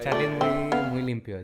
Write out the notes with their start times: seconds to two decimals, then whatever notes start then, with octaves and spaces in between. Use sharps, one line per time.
0.12 A3 D5
0.41 C4 E5
0.72 B3 F5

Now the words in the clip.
Charlie es muy, muy limpio.